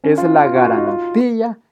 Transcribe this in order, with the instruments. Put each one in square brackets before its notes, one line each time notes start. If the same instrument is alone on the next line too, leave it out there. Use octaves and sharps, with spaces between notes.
[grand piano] C#4
F4
F4
F#4
F4
D#4
F4